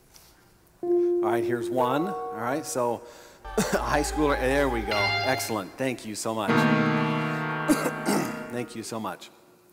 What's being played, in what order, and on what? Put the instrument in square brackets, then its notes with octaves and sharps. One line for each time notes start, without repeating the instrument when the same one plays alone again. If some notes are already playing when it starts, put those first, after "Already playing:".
[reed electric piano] F4
A#4 F#5 C#6
[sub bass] F#1 [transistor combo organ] A4 D5 G5
[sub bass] A1 [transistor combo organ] G4 G#4
[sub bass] G#2 [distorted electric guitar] F5
[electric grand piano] B2 D#3 A3 A#3